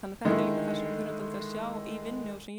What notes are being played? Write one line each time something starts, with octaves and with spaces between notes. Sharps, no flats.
D3 D#3 G#3 D#4 E4